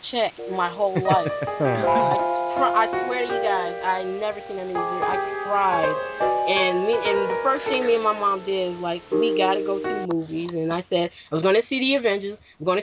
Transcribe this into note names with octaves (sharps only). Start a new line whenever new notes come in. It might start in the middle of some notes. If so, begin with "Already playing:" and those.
F4 A#4 D5 F#5
D#5
D5
D5
G#4
G4
F4 C5 E5 G#5 B5
F4
F4
F#4
G4 A#4 D5 F5
G#4 C5 D#5 G5 A#5 D6
G#4
G4
C#5
C5
F#4 B4 D5 D#5 G#5
C#5
B4
A#4
B4
A#4
D#4 G#4 A4 C5 E5
D#4 G4 A#4
F#4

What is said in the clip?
check in my whole life. I, spr- I swear to you guys, I never seen that many zeros. I cried. And me and the first thing me and my mom did is like we gotta go to the movies and I said I was gonna see the Avengers, I'm gonna